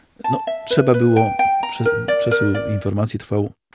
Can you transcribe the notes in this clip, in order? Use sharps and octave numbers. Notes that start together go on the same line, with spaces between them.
A5
E5
B4
B4
G5
G5
A#5
A#4
D5
A#4
D5